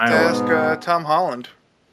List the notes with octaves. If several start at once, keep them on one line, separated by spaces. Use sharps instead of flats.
G#2 B2 B3